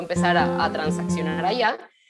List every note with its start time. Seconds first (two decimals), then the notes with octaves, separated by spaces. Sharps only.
0.16 F3
0.40 C4
0.62 G#3
0.86 F3
1.09 F3
1.32 C4